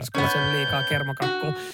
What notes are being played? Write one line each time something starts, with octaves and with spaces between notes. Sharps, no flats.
B3 C#4 G6
F#4